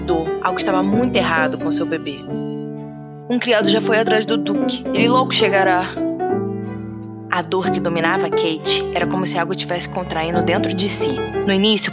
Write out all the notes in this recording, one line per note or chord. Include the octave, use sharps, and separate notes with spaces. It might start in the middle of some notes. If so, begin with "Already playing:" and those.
Already playing: D3 F#3 A3
F#4
G4
F#4
E4
D4
B2 G3 B3
B3
C4
D4
D3 A3
D3 G3 E4
G4
F#4
D4
D4
C4
B3
C4
C3 F#3 A3 D4
A4
G4
F#4
E4
E4
F#4
A2 G3 G4
D3 G3 F#4
E4
G4
A4
G4
D3 A3
A2 F#3 A3 F#4
E4
A4
A4
G4